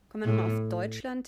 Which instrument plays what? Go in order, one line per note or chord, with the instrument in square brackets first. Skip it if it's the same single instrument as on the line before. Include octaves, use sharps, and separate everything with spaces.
[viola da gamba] A2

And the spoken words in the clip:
Kommen wir nochmal auf Deutschland.